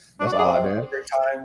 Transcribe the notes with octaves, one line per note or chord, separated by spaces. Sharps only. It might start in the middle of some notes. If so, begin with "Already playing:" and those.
D4
F#4
D5
G#4
C4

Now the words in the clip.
That's odd, Uh, man. Great time.